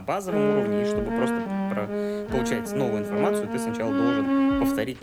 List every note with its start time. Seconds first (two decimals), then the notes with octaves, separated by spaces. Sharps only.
0.29 G#3
0.69 G#3
1.09 A#3
1.49 G3
1.89 G#3
2.29 A#3
2.69 G#3
3.08 G#3
3.49 A#3
3.88 C#4
4.28 C#4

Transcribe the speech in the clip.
базовом уровне, и чтобы просто про получать новую информацию, ты сначала должен повторить